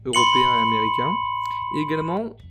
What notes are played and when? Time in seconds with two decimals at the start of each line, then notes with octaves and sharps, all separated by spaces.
0.13 B5 C6 C#7 F#7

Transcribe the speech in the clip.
européens et américains, et également